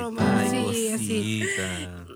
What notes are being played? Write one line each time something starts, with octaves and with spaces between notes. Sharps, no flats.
A2 G3 B3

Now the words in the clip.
Omar. Mm, Ay, sí, así. cosita.